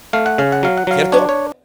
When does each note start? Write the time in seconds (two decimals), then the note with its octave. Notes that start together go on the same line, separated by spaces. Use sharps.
0.13 A3 F5
0.26 F#5
0.38 C#3 F5
0.52 F#5
0.63 F#3 F5
0.78 F#5
0.87 F#3 F5
1.12 D4 C#5
1.29 C#5